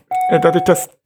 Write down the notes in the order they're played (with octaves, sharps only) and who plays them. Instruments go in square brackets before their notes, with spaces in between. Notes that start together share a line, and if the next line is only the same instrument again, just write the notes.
[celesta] F#5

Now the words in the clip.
äh, dadurch, dass